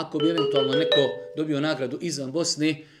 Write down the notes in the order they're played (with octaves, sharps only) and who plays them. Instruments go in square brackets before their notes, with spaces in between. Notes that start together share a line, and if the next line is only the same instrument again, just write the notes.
[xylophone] A4
G#4
A4
B4
D5